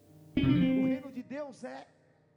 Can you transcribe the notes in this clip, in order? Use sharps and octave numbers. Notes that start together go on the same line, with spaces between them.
C#4
C3
D4
F3
C4